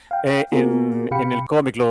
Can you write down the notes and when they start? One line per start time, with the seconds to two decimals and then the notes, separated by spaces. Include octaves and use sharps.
0.11 F5 G5
0.52 A#3 B3 F4 F#4 G#4 A#4
1.11 C3 G4 F5 G5 B5 C#7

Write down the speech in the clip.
en, el cómic.